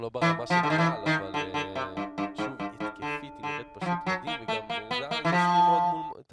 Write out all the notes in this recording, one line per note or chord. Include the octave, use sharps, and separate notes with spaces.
E3
F3
D3
D#3
E3
D#3
D3
D3
C3
G2
G2
G#2
G2
G#2
D3
D3
F#3
F3
F#3
A#3
A3
A#3
B3
A#3
E3
F3